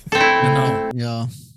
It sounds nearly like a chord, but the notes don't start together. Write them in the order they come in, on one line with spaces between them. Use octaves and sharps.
A4 C4 A3 E4